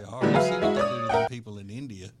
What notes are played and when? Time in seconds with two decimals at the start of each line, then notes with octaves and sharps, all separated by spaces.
0.21 A#2 D3 E3 G3 G#3
0.34 F#3 G#4 B4 E5 F5
0.62 G#3 E4 F#4
0.77 C#5 D5 D#6
1.09 A#4 E5 F#5 G5